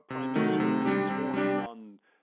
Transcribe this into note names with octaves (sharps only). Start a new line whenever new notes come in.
C3
D#3 F#3 A3
C3
G3 D4 G4
C3
G3 D4 G4